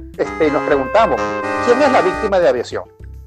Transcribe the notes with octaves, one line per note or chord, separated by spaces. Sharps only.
G2 G#4
C#3 C5
D2
G#2
G#2 D4 G4 D#5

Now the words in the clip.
este, nos preguntamos, ¿quién es la víctima de aviación?